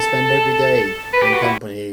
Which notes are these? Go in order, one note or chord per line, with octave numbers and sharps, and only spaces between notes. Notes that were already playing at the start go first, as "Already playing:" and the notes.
Already playing: A4
B4
G4
F#4
E4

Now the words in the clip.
spend every day in company